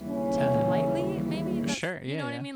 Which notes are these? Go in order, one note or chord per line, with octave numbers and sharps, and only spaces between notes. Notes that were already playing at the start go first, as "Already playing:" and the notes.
Already playing: D#2 C#3 E3 G3 A#3
C#4